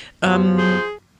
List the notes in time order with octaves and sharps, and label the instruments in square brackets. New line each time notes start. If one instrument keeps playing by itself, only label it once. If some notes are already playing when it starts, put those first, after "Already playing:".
[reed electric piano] F#2 B3 G4 [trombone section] F3
[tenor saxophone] G#4 [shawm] C5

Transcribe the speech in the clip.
Ähm,